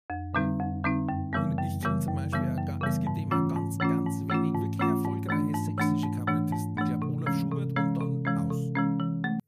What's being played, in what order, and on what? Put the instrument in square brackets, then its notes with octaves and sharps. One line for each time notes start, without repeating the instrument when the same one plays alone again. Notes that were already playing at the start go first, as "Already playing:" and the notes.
[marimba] F2
D3 G3 C4 D#4
F2
D3 G3 C4 D#4
F#2
C#3 E3 G3 B3
F#2
C#3 E3 G3 B3
F#2
C#3 E3 G3 B3
F#2
C#3 E3 G3 B3
G#2
E3 A3 C#4 F4
G#2
E3 A3 C#4 F4
G#2
E3 A3 C#4 F4
G#2
E3 A3 C#4 F4
G#2
E3 A3 D4
G#2
E3 A3 D4
G#2
E3 A3 D4
G#2
E3 A3 D4
C3
E3 G#3 C#4
C3
E3 G#3 C#4
C3
E3 G#3 C#4
C3
E3 G#3 C#4
E3
A3